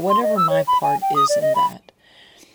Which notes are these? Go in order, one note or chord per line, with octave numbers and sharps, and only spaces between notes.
C6
D#5
E6
C#5
B5
G#5
G5
D#6
D5
D#5
B5